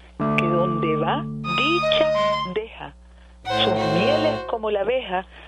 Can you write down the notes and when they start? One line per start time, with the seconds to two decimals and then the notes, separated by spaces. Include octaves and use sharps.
0.20 D3 A3 D6
1.46 D#6
1.82 D#5
2.16 C6
3.45 A2 C5 F#5
3.76 F#4 C5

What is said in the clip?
que donde va dicha deja, sus mieles como la abeja,